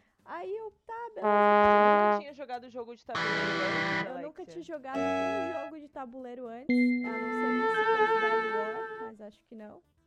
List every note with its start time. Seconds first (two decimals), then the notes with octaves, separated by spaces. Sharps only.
1.24 G#3
3.15 E3 G3
4.95 F#2 E5 G#5
6.69 B3 C7
7.09 A4
7.74 G6